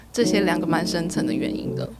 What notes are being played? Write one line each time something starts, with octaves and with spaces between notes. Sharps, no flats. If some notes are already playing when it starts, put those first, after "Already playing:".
D#3 F#3 A3 C4 D#4
D#3 F#3 A3 C4 D#4
D#3 F#3 A3 C4 D#4
C3 F#3 C4 F#4 A4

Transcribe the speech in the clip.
这些两个蛮深层的原因的？